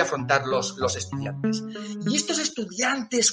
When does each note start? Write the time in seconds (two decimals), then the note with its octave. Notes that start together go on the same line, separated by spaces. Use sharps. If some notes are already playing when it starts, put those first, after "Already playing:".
Already playing: C#4
0.19 B2
0.51 G3
0.81 F#2
1.12 C#3
1.44 A3
1.75 G#3
2.06 G#3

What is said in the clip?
afrontar los, los estudiantes. Y estos estudiantes